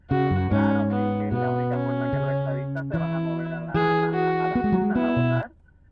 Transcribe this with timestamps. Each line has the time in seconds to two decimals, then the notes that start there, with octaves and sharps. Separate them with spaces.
0.11 C#3 F#4
0.31 F#2
0.51 G#2 C#4
0.92 B3
1.32 B2 B3
1.73 C#4
2.13 C#3
2.94 E3 E4
3.74 E3 G#4
4.14 F#4
4.55 B3
4.64 G#3
4.72 F#3
4.82 G#3
4.96 B3 E4
5.16 B2